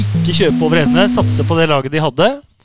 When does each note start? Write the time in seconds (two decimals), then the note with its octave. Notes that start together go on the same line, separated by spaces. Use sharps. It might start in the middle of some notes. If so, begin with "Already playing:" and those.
Already playing: G#2
0.14 E3
0.50 B3
0.86 B3
1.21 G#2